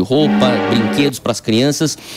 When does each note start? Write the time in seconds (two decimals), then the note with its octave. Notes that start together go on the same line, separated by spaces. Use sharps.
0.15 G#3 C#4 D4 F#4 G4 A#4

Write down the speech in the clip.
roupa, brinquedos para as crianças.